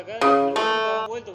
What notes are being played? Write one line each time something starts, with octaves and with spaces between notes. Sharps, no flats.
C#3
A3